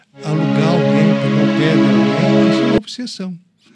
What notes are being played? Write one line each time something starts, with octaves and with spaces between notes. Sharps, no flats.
C#3 G#3 C#4
E4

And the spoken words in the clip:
alugar alguém, pegar o pé de alguém, isso é uma obsessão.